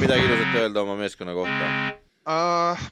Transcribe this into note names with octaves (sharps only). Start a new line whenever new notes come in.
C#3 F#3 C4
C#3 G#3 C4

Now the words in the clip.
midagi ilusat öelda oma meeskonna kohta? uh,.